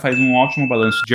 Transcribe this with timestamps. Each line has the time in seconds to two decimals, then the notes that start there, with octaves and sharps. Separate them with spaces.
0.12 E7
0.83 F6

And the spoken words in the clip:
faz um ótimo balanço de